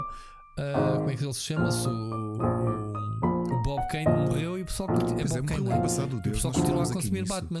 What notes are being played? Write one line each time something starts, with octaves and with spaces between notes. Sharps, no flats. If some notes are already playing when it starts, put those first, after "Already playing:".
Already playing: D6
G#1 G#2 D#3
A#1 A#2 F3 F6
D#6
D6
A#1 A#2 F3 D#6
D6
D#6
A#1 A#2 F3 B5
A#5
F#5
A#1 A#2 F3 D#5
B1 A#2 F3
B1 A#2 F3 F5
D2 D3 F3